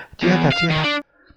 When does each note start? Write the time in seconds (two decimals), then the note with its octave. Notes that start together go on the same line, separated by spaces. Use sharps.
0.23 E2
0.53 F5
0.71 D#3
0.85 D4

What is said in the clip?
接着接着，